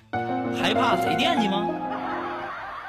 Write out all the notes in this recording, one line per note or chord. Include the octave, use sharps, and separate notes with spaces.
A#2 F#5
C4
A#2
C4
A#2 F5
F#3 F5
A#2 F#5
C4
F3 G#5
F3
D#4
C4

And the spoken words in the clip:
还怕贼惦记吗？